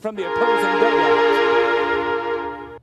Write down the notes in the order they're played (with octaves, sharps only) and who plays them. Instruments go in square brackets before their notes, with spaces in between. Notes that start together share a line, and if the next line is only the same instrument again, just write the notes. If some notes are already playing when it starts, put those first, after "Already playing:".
[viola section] D4 F4 G#4 A#4